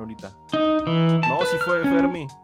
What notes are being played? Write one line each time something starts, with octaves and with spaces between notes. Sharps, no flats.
D#4
E3
A5
B4
F6
C#4